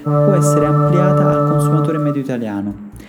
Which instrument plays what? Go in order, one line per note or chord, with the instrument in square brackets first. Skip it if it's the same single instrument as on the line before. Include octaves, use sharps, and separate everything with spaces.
[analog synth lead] D3 [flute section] D5 D6 E6